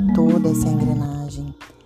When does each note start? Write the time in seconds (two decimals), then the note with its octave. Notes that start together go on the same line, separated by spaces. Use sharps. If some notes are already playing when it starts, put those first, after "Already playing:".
Already playing: G3
0.09 A#3
0.26 D#4
0.44 B2
0.62 G#3
0.80 B3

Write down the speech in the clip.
toda essa engrenagem